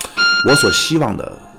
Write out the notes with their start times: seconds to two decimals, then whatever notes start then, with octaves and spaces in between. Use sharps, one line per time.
0.18 F6
0.50 F6